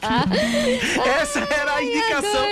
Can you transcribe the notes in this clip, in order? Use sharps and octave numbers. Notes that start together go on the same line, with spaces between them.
B3
E3
F#3
G#3
A#3